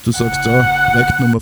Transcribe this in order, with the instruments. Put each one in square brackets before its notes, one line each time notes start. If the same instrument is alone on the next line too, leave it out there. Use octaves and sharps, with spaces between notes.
[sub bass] F#1 [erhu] F#5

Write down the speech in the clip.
du sagst, so, Projekt Nummer